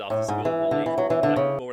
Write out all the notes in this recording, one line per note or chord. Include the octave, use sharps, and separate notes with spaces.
A2
G#2
E3
D3
E3
F#3
E3
D3
C#3